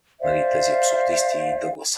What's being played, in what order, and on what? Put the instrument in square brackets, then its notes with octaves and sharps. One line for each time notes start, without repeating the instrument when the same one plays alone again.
[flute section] C5 D5 E5 F5